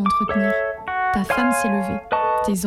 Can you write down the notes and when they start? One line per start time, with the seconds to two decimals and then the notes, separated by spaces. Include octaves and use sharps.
0.06 D6
0.29 A4 C#5 E5
0.88 F#4
1.30 C#5 F5 G#5 C6 F6
2.12 B4 D#5 A5 C#6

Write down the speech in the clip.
entretenir. Ta femme s'est levée, tes